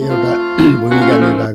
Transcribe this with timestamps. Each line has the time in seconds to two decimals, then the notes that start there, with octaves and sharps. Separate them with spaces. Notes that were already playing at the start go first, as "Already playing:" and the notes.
Already playing: A3 C4
0.10 F4
0.91 A#3 C#4 F#4
1.01 F4
1.11 A3
1.21 F3